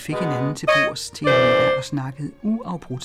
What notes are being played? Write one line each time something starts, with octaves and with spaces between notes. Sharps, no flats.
B2 G#3 B3
C#5 D#5
F#2 C#3 E3 C5 D5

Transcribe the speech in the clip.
fik hinanden til bords til en middag og snakkede uafbrudt